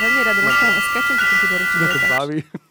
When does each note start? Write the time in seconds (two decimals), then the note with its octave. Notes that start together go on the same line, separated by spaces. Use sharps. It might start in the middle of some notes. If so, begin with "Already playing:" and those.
Already playing: D6 F6 B6 F7
0.47 D6 F6 B6 F7
1.18 F#6 B6 F7
1.91 F#6 B6 F7